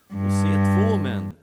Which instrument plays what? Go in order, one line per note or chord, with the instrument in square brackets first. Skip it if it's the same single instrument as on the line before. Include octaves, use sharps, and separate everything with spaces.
[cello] G2